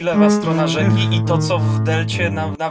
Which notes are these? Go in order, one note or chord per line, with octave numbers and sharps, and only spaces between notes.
G#3
E3
A2
D#3
A2
G2